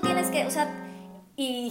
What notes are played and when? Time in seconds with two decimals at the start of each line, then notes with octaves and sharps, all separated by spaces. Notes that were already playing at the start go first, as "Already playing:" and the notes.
0.03 F#3 G#3 C4 D#6